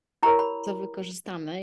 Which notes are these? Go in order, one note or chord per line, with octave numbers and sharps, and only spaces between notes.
E4 G4 A#4 C#5 A#5
B5